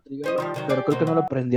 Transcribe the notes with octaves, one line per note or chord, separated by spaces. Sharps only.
C#4 C5 D#5
D#3 F3 G3
C3 D#3 F#3
G4 G#4 D5
B2 A#3 C4
F#3